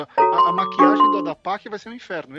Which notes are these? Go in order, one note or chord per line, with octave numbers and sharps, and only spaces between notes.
F#4 A4 C#5 A#5
C6
D6
D4 F#4 A4 C5 C#6
C6